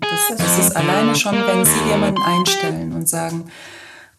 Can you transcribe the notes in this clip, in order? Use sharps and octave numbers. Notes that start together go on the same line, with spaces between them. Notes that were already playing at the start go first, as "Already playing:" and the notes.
G#4
F2
D3
A#3
D#2
C6
G4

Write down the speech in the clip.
Das, das, das ist alleine schon, wenn Sie jemanden einstellen und sagen,